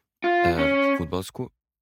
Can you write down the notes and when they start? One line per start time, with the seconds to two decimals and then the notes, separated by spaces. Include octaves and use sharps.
0.24 F4
0.59 C#4